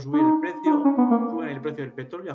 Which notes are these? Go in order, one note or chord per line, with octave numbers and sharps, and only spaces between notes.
D4
D#4
D#4
D4
C#4
B3
A#3